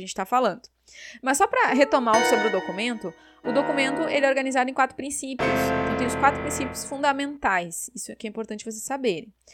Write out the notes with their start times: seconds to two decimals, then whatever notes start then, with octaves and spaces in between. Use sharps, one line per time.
1.69 A4
2.14 D#4 F4 A#4 B4 F#5 F#6 A6 C#7
3.45 D#2 A#3 D#4 B4 A#5
5.39 E1 C3 A3 F4 C5 C#7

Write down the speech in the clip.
gente está falando. Mas só para retomar sobre o documento, o documento ele é organizado em quatro princípios. Então, tem os quatro princípios fundamentais, isso aqui é importante vocês saberem.